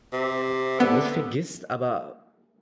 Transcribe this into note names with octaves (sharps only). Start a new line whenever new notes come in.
C3
D3 B3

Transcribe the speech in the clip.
ja nicht vergisst, aber